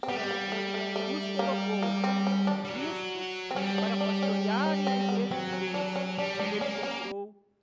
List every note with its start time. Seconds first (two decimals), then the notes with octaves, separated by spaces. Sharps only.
0.03 C4
0.08 G3 B3
0.31 A#3
0.52 A3
0.74 A3
0.96 A3
1.39 A#3
1.83 A#3
2.04 C4
2.27 C#4
2.47 D4
2.64 G3
2.70 F#3
3.51 C4
3.56 G3 C#4
3.78 D4
4.01 D4
4.22 C#4
4.66 C#4
4.87 C4
5.09 B3
5.31 F#3 C4
5.53 C#4
5.74 F#3 D4
5.96 C#4
6.18 G3 D4
6.39 G#3 D4
6.61 A#3 C#4
6.83 A#3 C#4